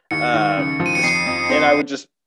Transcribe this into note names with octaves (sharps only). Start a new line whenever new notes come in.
D#2 C#7
D#2
C#3
F3
D#7
C#7
F2 C7
F2
C4